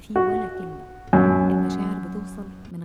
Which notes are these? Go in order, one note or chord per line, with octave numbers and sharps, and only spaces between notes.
F#4
F#2